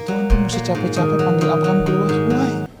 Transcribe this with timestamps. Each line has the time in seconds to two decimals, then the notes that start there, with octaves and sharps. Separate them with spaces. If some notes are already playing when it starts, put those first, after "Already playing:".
Already playing: A#3
0.08 F#3
0.30 A#2
0.53 A#3
0.75 G#2
0.96 D#3
1.19 F#3
1.41 D#3
1.64 F#3
1.86 D#3
2.09 G#2
2.30 F#3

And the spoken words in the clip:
Tuhan tuh mesti capek-capek panggil Abraham keluar? Why?